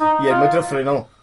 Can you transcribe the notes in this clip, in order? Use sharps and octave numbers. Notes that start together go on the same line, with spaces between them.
D#4
F4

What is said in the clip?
y el metro frenó.